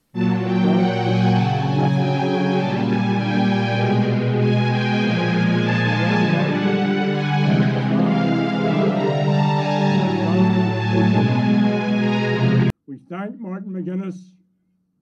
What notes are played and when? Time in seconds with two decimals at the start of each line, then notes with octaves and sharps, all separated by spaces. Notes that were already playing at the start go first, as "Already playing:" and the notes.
0.13 A#2 F#3 A5
0.44 G5
0.74 F#5
1.04 G#5
1.34 C#3 A5
1.39 F#3
1.65 G#5
1.96 G5
2.26 G#5
2.56 A#2 G3 A5
2.87 G#5
3.17 G5
3.47 G5
3.78 B2 G#3
4.39 G#5
4.69 G5
4.99 A#2 F3 G#3 G#5
5.60 A5
6.21 D3 G3 G#5
6.51 F#5
7.12 G#5
7.42 C3 E3 G#3 G5
8.03 F5
8.64 D3 G3 E5
8.94 A#5
9.24 A5
9.55 G#5
9.85 A2 F#3 A#5
10.16 A5
10.77 G#5
11.07 B2 G#3 G#5
11.98 A#5
12.28 C3 F3 G#3